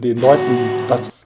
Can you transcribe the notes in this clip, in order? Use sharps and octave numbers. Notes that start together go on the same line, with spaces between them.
A2 C3 F#4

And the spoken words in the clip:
den Leuten das